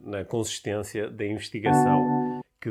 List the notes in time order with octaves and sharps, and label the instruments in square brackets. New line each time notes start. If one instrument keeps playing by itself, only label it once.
[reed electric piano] D3 B3 D4 F#4 F#5 A5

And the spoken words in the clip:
na consistência da investigação que